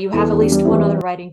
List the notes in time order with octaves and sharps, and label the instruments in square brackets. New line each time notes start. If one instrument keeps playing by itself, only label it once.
[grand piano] E2 [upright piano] E4 A4
[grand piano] E2
[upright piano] D4 G4
[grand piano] G3
[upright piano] C4 E4
[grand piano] E3